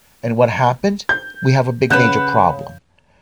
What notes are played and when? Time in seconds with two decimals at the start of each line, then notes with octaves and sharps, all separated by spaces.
1.09 G6
1.90 C#3 B4 F#5 G6 E7